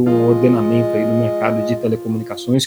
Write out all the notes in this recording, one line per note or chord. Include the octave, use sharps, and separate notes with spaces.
F3 G#3 F4 D#5